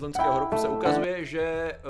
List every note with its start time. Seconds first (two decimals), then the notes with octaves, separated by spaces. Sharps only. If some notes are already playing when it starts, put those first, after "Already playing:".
0.15 F#5
0.19 E4 G5
0.52 A3
0.85 D3 F#5